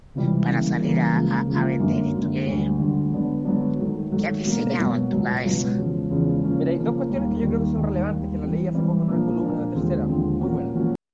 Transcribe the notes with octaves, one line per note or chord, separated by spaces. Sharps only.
C#2 C3 E3 G3
C#3 E3 G3 A#3
C#3 E3 G3 A#3
C#2 C#3 F3 A#3
C#2 C#3 F3 A#3
F#2 D3 F#3 A#3
F#2 D3 F#3 A#3
D2 D3 G3
D2 D3 G3
D3 F#3 B3 D4
D3 F#3 B3 D4
D#3 F#3 A3
D#3 F#3 A3
B2 F#3 A#3
B2 F#3 A#3
C#2 B2 F#3 B3
C#2 B2 F#3 B3
E2 C#3 F3 G#3 C#4
E2 C#3 F3 G#3 C#4
C#3 F3 A#3 C#4
C#3 F3 A#3 C#4
D#2 D#3 G3 A#3
D#2 D#3 G3 A#3
D#2 D#3 G3
D#2 D#3 G3
E3 G3 C4
E3 G3 C4
A#2 F3 A#3 D4
A#2 F3 A#3 D4
D#2 D3 F3 G#3 C4
D#2 D3 F3 G#3 C4
A#2 F3 A#3 C#4 F#4
A#2 F3 A#3 C#4 F#4